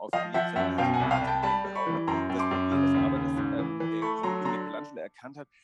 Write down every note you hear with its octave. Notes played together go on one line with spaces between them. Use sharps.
F3 D#5 F5
F3 E5 F#5
F#2 E5 F#5
B2 F5 G5
F#5 G#5
C2
F5 G5
C2
G5 A5
G3 A5 B5
G3
B5 C#6
E3
F#2 A#5 C6
F#2
C6 D6
F#2
C#3
D#2
C#3
G#2
E3
E3
A3 B5 C#6
F#3 A#5 C6
D3 A#5 C6